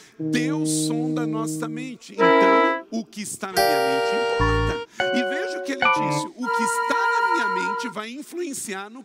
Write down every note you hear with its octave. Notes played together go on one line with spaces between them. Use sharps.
D#3
C4 C#4 E4 A#4
G4 A#4 D5 F5
A1 D4 C#6 A6
F#4 C#5 F#5
C5 F#5 A5 B5 D6
D3 D#4
A#4 A#5 B5 F6